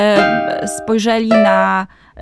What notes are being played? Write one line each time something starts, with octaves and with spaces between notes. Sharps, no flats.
D#4 G4 F5
D5 E5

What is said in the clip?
spojrzeli na,